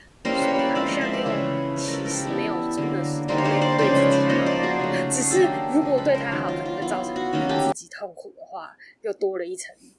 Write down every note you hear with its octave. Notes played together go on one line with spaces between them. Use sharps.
G3 A#3 C#4 E4 A#4 C5
B4 C#5
C5 D5
F3 G#3 C4 D5 E5
D#5 F5
D5 E5
C5 D5
C#3 E3 A3 C#4 B4 C#5
F3 G#3 C#4 F4
A#4
A4 B4
G4 A4 A#4
E3 G3 B3 E4
D3 F#3 A#3
D3 G3 A#3 D#4 A#4 C5
C#5
C5 D5
C5 D5
C#3 F3 G#3 C#4 C5 D5
B4 C#5
C5 D5
F3 A#3 D#4 C#5 D#5
C5 D5
F#4 G#4
C#3 F#3 A3
G#4
D#3 F#3 A#3 D4 G4 A4
C#3 F3 G#3
A4 B4
A#4 C5
D#3 F#3 A#3
F4
F4
F#3 B3 E4 F4
F#4
D#3 F#3 A#3 C#4
G4 A4